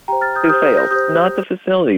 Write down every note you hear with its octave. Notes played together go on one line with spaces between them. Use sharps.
G4 C5 G5 A#5
F6 A6
D#6 G6
F6
G4 C5 D#6 G6
G6 A#6
G4 C5 D#6 G6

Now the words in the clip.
who failed, not the facility.